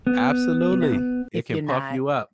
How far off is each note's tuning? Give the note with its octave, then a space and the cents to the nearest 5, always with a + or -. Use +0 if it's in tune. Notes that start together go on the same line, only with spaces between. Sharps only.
B3 +15